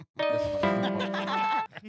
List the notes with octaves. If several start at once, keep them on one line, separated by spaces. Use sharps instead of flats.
D#4 D5 D#5
F3 G3 E4
A4